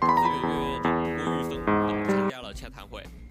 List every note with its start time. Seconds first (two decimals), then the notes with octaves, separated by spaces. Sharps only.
0.02 E2 C6
0.09 B5
0.17 A#5
0.25 B5
0.43 E2
0.84 E2
1.26 E2
1.67 G#2
2.09 G3